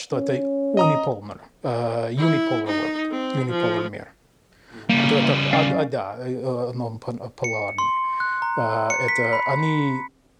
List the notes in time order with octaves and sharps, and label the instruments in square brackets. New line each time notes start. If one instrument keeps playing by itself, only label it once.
[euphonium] C#4
[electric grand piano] D#5 A#5 D#6
[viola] E4
D#4
C4
F3
[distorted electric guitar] C#3 G3 [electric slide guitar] A#3
[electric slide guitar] C#4 D5 F5
[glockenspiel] C#7
C6
F#6
A#5
C#7
B6
B5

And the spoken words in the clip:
что это unipolar, э, unipolar world, unipolar мир. это так, а, а, да, э, он пол- полярный. Э, это они